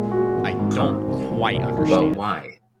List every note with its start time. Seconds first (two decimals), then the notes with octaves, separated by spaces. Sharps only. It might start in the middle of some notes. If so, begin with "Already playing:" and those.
Already playing: A#2 G#3
0.11 F#4
0.35 G#1
0.59 G#2
0.82 C4
1.07 C2
1.31 A#2
1.54 C2
1.78 D#3